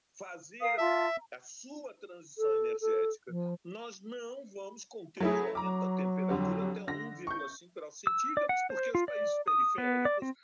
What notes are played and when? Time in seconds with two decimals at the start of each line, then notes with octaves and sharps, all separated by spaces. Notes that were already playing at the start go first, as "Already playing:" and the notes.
0.61 A#4 F5 D#6
0.78 F4 E5 A5
2.38 A4
2.81 A4
3.29 F3
5.20 F#3 A3 E4 G#4
5.55 F#3 A#5 D6
6.29 F2 D3 G3
6.87 D3 A#6
7.27 C#6 G6
8.07 E6
8.37 D5
8.49 F#5
8.70 C5
8.95 F4
9.08 D5
9.48 D#6
9.78 B3
10.05 D5
10.22 C4